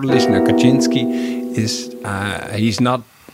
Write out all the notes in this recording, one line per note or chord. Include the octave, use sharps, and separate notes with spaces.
A#3 B3 E4 F#4 G4 A#4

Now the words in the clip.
the listener, Kaczynski is, uh, he's not